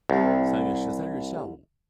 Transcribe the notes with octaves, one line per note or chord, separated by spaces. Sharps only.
C2